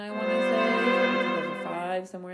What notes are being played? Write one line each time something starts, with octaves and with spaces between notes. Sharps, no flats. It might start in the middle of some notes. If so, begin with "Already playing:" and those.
G3 B3 F4 C5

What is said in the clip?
I want to say, or 2005, somewhere